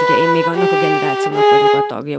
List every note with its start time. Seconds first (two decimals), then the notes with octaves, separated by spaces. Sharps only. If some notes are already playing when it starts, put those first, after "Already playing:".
Already playing: B4
0.55 G4
1.34 G#4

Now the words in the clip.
ugye én még annak a generációnak vagyok a tagja,